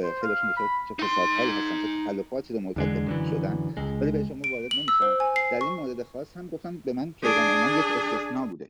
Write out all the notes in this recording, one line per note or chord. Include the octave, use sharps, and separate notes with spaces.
C5
F5
B5
D#4 C6
E2 D3 G#3
F#2 D3 E3
C#2 G#3
D7
F#7
E6
C5
G#5
C7
C#6
D4 G#4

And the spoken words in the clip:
خیلیشون چه فسادهایی هستن چه تخلفاتی رو مرتکب شدن ولی به شما وارد نمیشن. در این مورد خاص هم گفتن به من کیوان امام یک استثنا بوده.